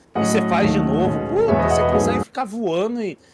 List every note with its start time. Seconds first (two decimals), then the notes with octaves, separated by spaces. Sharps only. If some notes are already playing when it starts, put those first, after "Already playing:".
0.15 A2 F#3 C#4 D#5 F#5
0.60 D#2 D#3 F#3 A3
1.04 B2 G#3 C#4
1.48 E2 B2 G#3 B3 C#5 E5
1.59 B4 D#5
1.70 D#5 F#5
1.81 B4 D#5
1.92 G#2 F#3 A3 C#4 G#4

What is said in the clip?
E você faz de novo. Puta, você consegue ficar voando e,